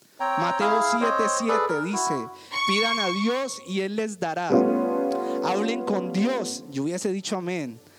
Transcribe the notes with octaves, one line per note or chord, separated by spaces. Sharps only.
C4 C#5 G5 A#5
E4 G#4 F5
C4 C5 C#5 D#5
G#4 A4 B4 D5
A#4
E4 F#4
C#6
G3 A3 B3 C#4 F4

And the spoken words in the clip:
Mateo 7:7 dice, pidan a Dios y Él les dará. Hablen con Dios, yo hubiese dicho amén.